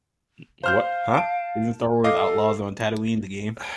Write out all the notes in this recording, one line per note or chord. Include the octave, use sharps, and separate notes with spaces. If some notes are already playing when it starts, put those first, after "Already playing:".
C5 F5 F6 G6
A5 D7
A4 D#5 F5 D6